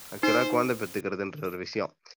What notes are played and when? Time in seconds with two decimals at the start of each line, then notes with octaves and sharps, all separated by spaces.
0.23 D#4 C5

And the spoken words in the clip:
ஆக்சுவலா குழந்தை பெத்துக்கிறதுன்ற ஒரு விஷயம்.